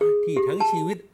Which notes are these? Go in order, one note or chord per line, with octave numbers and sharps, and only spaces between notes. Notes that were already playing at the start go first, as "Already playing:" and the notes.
G#4
G4
A5